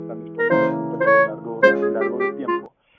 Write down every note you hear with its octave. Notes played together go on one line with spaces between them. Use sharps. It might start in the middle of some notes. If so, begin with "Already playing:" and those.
Already playing: E3 G#3
A#4
C#3 E3 A#3 C#4 E4 C5
C5
C#5
G#3 C#4 F4 C5
G#4
G4
G4
F4